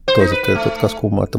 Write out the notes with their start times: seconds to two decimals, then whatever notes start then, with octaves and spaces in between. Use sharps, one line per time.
0.08 C5
0.20 D#4
0.31 B4
0.43 B4
0.55 A3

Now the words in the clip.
toiset kertovat kas kummaa, että